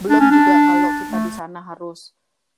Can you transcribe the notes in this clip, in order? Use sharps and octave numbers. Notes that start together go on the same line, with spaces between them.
D4
C#4
D4
A3